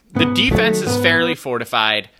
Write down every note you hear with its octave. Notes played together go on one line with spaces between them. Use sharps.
G#2 B3
D#3 F#3 A3
G#2 B3